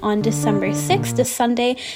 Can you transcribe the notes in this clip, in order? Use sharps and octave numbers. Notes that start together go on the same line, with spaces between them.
D3
D4
D3
A#2